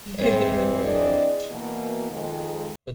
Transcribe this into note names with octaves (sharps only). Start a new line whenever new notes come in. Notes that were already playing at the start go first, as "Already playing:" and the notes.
E3 G#3 C4
E3 C4 D4 G#4 D5 D#5
B2 E3 A#3
F2 D#3 G#3